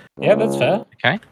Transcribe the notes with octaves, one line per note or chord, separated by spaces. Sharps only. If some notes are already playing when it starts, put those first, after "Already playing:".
C#2